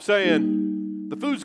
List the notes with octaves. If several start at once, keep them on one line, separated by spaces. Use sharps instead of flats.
G3 A#3 D#4 G4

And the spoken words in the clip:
saying, The food's